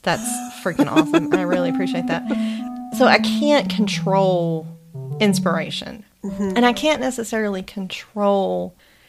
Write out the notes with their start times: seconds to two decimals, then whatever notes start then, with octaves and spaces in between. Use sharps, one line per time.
0.15 A3
0.23 B3
0.90 D4
1.49 B3
1.58 C4
1.91 B3
2.25 A3
2.59 B3
2.92 A3
3.59 F#3
3.92 E3
4.94 C3
5.10 D3
5.28 F#3
5.44 F#3
6.27 G3